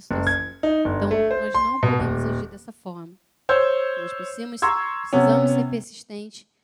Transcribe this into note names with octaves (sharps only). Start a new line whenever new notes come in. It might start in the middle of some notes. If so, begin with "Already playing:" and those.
F#1
G#6
D#4
G1
A3
C5
C6
B2
D#1
C5 C#5 E6 G6
A#5 C6 C#6 E6 G#6
C3 B3 C#4